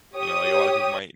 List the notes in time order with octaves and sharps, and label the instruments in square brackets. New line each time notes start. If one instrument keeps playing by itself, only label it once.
[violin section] G4 C#5 D#6